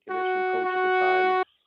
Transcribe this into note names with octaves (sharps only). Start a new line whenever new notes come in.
F#4
F#4